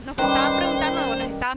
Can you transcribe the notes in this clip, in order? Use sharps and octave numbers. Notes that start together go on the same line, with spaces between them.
D#3 G3 C#4 B4 C5 F#6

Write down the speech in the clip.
nos estabas preguntando, nos estabas